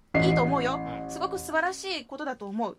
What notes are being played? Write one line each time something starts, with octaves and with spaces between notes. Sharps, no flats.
A1 D#5 C7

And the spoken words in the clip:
いいと思うようん。すごく素晴らしいことだと思う。